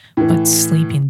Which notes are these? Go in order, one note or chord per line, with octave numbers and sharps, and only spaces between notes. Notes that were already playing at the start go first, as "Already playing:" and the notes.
A2 E3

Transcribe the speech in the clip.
but sleeping.